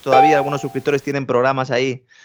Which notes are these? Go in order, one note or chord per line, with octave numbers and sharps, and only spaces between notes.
A4 F5 G5